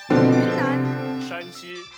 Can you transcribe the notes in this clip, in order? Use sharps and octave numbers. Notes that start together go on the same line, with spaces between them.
B2 D3 F3 C4
C3